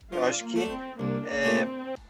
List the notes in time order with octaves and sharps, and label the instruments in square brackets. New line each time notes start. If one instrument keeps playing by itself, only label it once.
[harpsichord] F3 [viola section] D4 F4
[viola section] A#3
[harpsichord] A3 D4
[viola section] C4
[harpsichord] C2 [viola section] A#3 D4
[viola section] A#3
[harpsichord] A#2 A3 D4 G4
[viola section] C4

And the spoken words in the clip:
Eu acho que é,